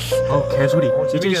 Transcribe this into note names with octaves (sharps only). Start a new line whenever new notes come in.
C5
C#5
C5
C5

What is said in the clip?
어 개소리. 어, 이제 재밌겠는데?